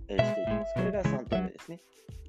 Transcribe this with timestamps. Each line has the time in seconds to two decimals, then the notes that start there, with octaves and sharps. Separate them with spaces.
0.19 B2 G#3 E5
0.47 A2 G#3
0.76 B2 F#3
1.05 C#3 E3 G#3
1.32 A2 E5
1.35 F#3